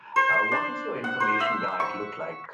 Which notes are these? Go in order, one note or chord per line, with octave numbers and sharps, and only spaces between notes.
C5
D4
F#5
C5
E5
C#6